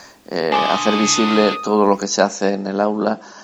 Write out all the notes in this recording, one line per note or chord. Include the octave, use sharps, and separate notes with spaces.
D4 G#5 C6 D6 D#6